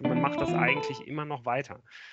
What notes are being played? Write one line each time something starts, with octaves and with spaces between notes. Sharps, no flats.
E3 B3 D4
D4
D4
E4
E3 B3 F4
B4
A4